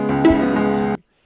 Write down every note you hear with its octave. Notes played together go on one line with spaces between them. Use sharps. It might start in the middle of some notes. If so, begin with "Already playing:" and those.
Already playing: C#3 G#3 B3
C#2
C#3 E4
B3
G#3